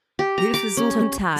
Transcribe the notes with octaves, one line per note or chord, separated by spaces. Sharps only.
G4
A#5
D6
C#4